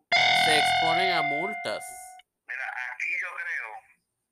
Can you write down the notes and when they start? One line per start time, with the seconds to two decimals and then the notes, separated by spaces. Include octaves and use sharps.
0.12 F5 F#5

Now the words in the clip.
se exponen a multas. Mira, aquí yo creo,